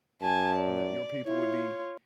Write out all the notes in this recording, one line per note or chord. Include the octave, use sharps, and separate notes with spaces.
F#2 G#5 A5
D5
E4 F4 C#5